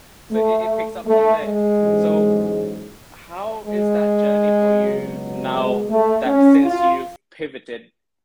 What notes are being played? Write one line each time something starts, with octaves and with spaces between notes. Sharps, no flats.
A3
A3
G#3
A1 G#2 F#3
G#3
C#2 B2 F#3
G#3
A3
C#4
F4